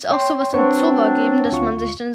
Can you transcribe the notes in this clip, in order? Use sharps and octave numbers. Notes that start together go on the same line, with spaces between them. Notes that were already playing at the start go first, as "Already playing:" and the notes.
C#5 G5 C6
F#3 C4 D4 B4 C5 C#6
D2 F4 C#6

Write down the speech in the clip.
es auch sowas in Zoba geben, dass man sich dann